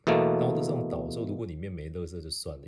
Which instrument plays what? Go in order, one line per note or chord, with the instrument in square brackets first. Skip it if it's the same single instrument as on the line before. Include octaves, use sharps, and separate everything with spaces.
[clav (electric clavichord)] E2 B2 A3 A#3